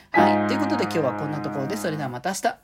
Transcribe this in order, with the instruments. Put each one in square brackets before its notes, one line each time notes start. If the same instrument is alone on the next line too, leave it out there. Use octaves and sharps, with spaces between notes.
[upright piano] G#2 D#4 F4 G#5 B6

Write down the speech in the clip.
はい。ということで今日はこんなところで、それではまた明日。